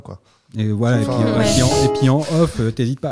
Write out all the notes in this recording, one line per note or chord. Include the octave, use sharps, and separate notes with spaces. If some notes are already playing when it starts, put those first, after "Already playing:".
C#4
D#4
E4
G#4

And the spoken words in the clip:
quoi. et voilà, et puis, et ouais. puis en, et puis en off, t'hésites pas.